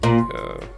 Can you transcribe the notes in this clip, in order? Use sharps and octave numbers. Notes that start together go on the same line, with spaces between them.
A#2